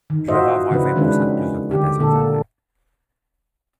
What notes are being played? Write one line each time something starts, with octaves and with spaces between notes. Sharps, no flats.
D#3
D#4 F4 F#4 C5 D#5 E5
C#3 E3 F3 D4 E4 B4
D#3 E3 G#3 C#4 D4 B4
D3 G3 G4
A#2 D3 A#3 A4